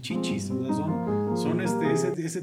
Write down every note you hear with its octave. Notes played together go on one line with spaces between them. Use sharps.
F3 G#3 C4
G2
G3 C4
G2 D#4
F3 A#3 F4
G#2 G#4
F3 A#3
A#2
G3 A#3
C3 G#4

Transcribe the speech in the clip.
chichis. O sea, son, son este, ese, ese